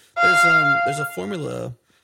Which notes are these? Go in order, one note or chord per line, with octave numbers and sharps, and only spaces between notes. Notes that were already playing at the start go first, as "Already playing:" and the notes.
F5